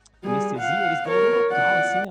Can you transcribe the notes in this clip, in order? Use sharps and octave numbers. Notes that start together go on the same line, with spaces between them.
G3 G#4
F5 F#5
A#4 C#5
D5 F#5